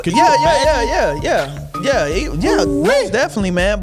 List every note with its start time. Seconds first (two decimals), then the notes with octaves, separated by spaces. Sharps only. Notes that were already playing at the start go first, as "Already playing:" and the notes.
0.14 A#5
1.74 D#6
2.47 G4